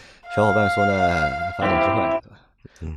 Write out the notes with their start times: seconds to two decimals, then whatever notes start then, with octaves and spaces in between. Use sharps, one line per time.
0.29 F5
1.62 C4 E4 G4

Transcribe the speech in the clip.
小伙伴说呢，发动机坏了，对吧？